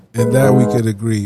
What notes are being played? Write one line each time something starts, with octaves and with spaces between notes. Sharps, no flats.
G#3 B4
G#2